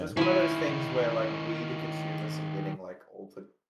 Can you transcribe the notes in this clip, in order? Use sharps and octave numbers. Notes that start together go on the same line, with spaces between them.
D#3 C#4 E4 G#5